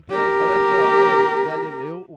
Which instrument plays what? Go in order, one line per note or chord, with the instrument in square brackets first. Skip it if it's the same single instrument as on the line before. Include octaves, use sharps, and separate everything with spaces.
[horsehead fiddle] G4 A#4